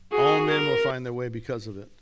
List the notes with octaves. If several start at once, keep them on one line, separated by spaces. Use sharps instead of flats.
F#4 G#4
A#4